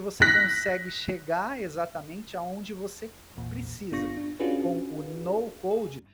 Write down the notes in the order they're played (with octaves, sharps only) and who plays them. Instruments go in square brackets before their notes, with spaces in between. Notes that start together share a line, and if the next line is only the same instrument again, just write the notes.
[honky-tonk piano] F#6 A#6 B6
[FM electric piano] A1 E2 A#2
G1 B3 D4 F4 C#6 A#6
D4
C#4 D4 F4 F#4 G#4 B4
G#4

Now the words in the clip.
você consegue chegar exatamente aonde você precisa. Com o no code,